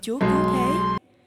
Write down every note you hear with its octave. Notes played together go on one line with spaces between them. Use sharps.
B1 B2 G#3 C6